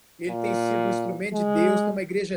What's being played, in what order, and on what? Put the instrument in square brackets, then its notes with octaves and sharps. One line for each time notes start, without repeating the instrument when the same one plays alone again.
[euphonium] A#2
G#3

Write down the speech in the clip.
ele tem sido um instrumento de Deus, tem uma igreja